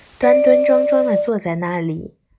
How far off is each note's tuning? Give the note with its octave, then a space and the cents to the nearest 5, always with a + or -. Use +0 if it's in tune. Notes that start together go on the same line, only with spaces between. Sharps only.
D5 +10